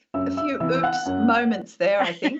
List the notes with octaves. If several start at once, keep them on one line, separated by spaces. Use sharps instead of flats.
F#2 E5 E6
E5 E6
E3 B3 E5 E6
E6
F#5 F#6
F#2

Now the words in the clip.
a few oops moments there, I think.